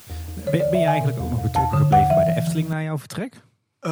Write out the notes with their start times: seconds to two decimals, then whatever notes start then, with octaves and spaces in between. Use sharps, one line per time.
0.10 E2
0.28 E2
0.46 D3 C#5
0.60 E2 D5
0.75 E5
0.83 D3 G#5
1.01 B2
1.20 E2
1.38 E2
1.55 E2 A5
1.74 D3
1.92 E2 F#5
2.10 E3 E5
2.29 E3
2.47 E3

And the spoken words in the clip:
Ben, ben je eigenlijk ook nog betrokken gebleven bij de Efteling na jouw vertrek?